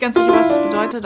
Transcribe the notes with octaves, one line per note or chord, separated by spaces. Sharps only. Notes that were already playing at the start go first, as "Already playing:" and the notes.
F4
F4
E4
D4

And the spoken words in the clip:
ganz sicher, was das bedeutet,